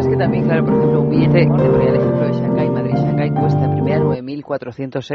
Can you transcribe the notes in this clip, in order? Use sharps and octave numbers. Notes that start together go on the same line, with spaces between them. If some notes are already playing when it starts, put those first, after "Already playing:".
Already playing: F1 F2 C3 G4
D2 D3 A#3
D2 D3 F3 A#3 A#4
F2 D3 A#3
F2 C3 G3 A#3 C5
A#4
C5
D5
F1 F2 F3 A#3 D5
D2 C3 F3 A#3
D2 D3 F3 F5
G1 F2 D3 G3 G5
G2 D3 A#3 A#4
G4
A#4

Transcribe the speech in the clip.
es que bueno. también, claro, por ejemplo, un billete, que te ponía el ejemplo de Shanghái, Madrid-Shanghái cuesta en primera 9.400